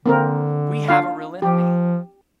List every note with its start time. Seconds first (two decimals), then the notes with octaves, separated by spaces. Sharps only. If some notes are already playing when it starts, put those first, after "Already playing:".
0.06 D3 A#3 C4 A#4
0.88 D4 F4 F5
1.42 F3 G4